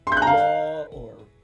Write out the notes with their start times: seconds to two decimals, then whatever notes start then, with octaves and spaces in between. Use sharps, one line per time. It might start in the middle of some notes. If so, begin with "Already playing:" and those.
0.07 C6
0.12 G6
0.17 F#6
0.22 A#5
0.27 F5